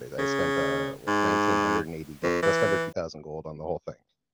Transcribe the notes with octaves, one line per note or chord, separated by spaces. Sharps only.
C#3
G#2
F2
E3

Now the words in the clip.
I, spent uh what 1980 gold, just under 2,000 gold on the whole thing,